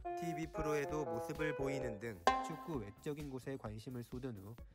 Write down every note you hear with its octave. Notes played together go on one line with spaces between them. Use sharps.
F4
G#3
F3
E3
B4
D2
C4